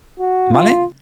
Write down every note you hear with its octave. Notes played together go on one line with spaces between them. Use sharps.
F#4
F4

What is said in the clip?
¿vale?